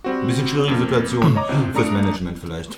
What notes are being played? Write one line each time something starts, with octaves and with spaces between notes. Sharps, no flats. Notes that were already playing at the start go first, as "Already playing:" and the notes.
G3 C4 F#4
F2 A#3
C#5 D#5 A#5 D6
C2 C4
A3 D4 A#5 D#6 C#7 D7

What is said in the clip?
Ein bisschen schwierige Situation fürs Management vielleicht.